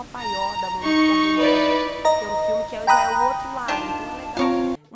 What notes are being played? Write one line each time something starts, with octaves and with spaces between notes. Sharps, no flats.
A#5
D#4 C#6
E4 B4 D5
D#5 A#5
G5 A#5 B5 D#6 F#6
D#3 D4 F4 A5
C4 F4 A#4 C#5 F5